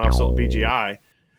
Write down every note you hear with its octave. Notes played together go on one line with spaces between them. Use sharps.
B1